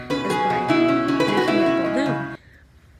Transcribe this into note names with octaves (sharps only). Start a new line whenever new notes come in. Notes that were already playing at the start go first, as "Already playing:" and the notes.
Already playing: B2
C#4 B4
F#3 G#4
B2
B2 E4
C#4
F#3 C#4
B4
B2 G#4
F#4
B2 E4
C#4
G#3
C#3